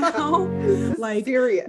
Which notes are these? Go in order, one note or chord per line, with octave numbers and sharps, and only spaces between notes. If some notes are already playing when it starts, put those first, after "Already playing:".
F#2 C#3 F#3 A#3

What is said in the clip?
now? Like, serious.